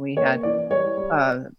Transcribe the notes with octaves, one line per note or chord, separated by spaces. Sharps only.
A#3 C#5
E3 D5
G3 C#5
G3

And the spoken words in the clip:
we had uh,